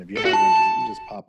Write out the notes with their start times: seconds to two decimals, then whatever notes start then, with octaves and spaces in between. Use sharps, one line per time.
0.17 A4
0.25 F#4
0.33 A5